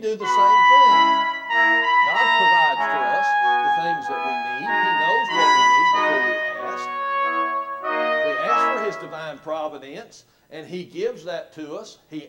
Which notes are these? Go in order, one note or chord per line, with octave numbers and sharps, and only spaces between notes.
B3 F#4 B5
G#3 C#4 E4
A#3 E4 A#5
B5
A#3 E4 A#5
G#3 C#4 E4 G#5
B3 F#4
B3 E4 G#5
G#3 D#4 F#4 A#5
G#3 D#4 F#4 B5
G#3 D#4 F#4 D#5
B3 F#4 C#5
B3 E4
A#3 D#4 F#4 D#5
A#3 C#4 E4 E5